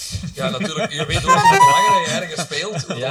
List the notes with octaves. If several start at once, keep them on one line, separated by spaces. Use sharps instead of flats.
C5
G#4
A#5
G4
B5